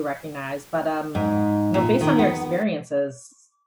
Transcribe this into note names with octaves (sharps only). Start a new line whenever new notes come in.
G#2
A#2
D#3
B3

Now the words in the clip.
recognized but um you know based on your experiences